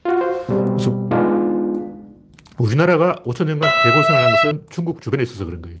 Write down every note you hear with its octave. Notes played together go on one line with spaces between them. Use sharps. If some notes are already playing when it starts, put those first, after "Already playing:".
F4 F#4
C5
B2 G3 C4
G#3 B3 D4 D#4 F4
E5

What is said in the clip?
그래서 우리나라가 5천 년간 개고생을 한 것은 중국 주변에 있어서 그런 거예요.